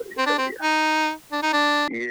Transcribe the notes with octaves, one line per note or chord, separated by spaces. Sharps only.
C4
D4
C4
D#4
D4
D#4
D4